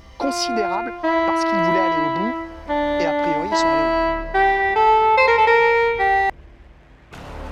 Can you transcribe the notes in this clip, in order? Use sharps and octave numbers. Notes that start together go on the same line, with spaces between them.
F4
E4
D4
E4
G4
A4
C5
A#4
A4
A#4
G4